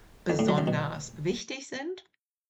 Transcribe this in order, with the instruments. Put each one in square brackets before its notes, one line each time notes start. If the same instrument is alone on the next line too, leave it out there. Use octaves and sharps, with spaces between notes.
[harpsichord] F2
A2
F#3
F#2
B2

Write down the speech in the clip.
besonders wichtig sind